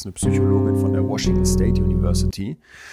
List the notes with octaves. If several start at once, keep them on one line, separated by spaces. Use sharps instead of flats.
G2 C3
E1 F#3